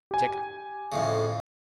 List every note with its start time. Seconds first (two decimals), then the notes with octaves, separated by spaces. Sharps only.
0.11 G4 G#5
0.92 F2 A2 C#3